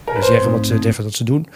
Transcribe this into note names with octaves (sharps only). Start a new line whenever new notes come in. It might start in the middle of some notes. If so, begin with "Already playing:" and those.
A#4
B4
G#2 C5
F3 A3 C4 D#4
G#2
F3 A3 C4 D#4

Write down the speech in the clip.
Zeggen wat ze zeggen dat ze doen.